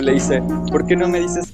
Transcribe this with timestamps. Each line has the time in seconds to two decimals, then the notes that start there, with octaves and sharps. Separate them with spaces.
0.04 A#1 A#2 F#3 G#4
0.27 D#4
0.49 D#4
0.71 F#4
0.94 F4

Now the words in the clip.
le dice ¿por qué no me dices